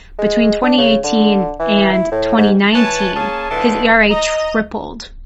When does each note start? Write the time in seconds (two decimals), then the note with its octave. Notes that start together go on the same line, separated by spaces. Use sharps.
0.19 G#3
0.63 D4
0.78 C#3
1.04 D3
1.60 E3
1.93 E4
2.11 A2
2.37 G#2
2.73 E3 B4 C#5 G#5 A5
3.14 A#3 C#4 G#4 A5
3.50 A2 D3 E3 F3 D#5 A5
4.11 D#5 A#5